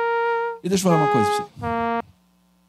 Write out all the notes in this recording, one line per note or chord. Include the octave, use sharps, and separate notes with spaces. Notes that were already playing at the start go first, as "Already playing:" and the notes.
Already playing: A#4
G#4
A#3